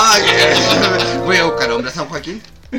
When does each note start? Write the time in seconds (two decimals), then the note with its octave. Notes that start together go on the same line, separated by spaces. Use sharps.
0.10 A#2 F3 G4 A#4
0.29 G4 A#4
0.49 A4 C#5
0.61 C#5 E5
0.74 D5 F5
0.87 C#5 E5
0.97 E5 G5
1.07 D5 F5
1.17 A#4 D5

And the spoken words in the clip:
que- voy a buscar hombre a San Joaquín.